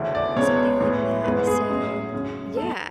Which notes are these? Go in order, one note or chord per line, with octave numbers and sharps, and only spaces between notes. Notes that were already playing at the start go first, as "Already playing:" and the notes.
Already playing: D2 C#3 E3 A3 C#4
D5
C#2 B2 G#3 B3 C#5
A2 E3 G#3 B3
G#2 G#3 B3 B4
G#4
A2 F#3 C#4
F#2 C#3 G#3 C#4
B2 A3 A4